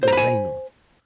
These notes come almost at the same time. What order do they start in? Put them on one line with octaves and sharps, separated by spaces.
C5 A#5 B5 G#5